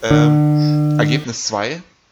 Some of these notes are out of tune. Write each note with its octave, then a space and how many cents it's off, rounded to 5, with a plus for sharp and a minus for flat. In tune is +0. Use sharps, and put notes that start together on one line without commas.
D3 +30